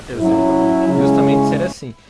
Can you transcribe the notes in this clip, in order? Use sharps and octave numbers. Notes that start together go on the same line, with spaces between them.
F#3 C#4 E4
C#3 G#3 C#4 E4